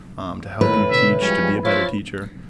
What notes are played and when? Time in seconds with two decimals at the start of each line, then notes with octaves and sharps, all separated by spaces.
0.61 A2 D#3 A#3 E4 B4
0.91 B2 D3 E5
1.22 F3 G3 G#3 C#4
1.65 F3 E4 C#5 C6 A6